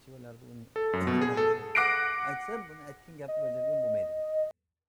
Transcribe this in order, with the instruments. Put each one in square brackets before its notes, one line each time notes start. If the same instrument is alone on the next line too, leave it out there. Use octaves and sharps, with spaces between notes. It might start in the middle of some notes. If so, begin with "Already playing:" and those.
[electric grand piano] A4
F#2
B2
G#4
A4
[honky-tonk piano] F#5 D6 F#6 A#6 C7 D7
[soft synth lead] D#5